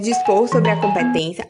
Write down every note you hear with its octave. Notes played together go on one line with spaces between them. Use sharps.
F#5
G#5
E3
A#5
G#5
B3